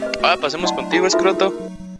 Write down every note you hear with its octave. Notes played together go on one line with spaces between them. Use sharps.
B4 D#5
E4 D5 D#5 F#5 A5 C6
E4 G#4 G#5 A#5
D#4 F4 F#4 A4 B4 E5
A#4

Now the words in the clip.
Ahora pasemos contigo, Escroto.